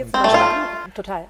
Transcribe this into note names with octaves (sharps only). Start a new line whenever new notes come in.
C4
A3
F4